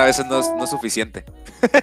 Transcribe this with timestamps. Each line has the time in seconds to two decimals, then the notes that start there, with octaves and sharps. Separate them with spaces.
0.02 F#5
0.33 E4
0.59 G#5